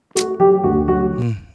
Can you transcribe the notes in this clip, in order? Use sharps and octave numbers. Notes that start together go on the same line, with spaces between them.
A3 F#4
F#3 G4
D2 F#4
F#3 F#4